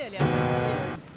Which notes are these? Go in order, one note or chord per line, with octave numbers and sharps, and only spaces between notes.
F#1 D#2 G#2 B2